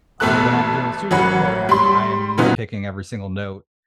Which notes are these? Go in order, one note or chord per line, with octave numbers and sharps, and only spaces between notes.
A1 B2 A3 A4 A5 F#6
G#1 F#3 C#4 F#5 B5
G3 C6
A#2 C#3 F#3 B3 D#4 F#4